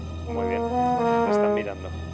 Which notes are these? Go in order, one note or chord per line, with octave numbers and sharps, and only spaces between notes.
A#3
B3
A#3
G#3